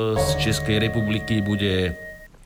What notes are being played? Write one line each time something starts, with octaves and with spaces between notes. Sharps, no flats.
D#1 D#2 D3 C#5 D#5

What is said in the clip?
z Českej republiky bude e,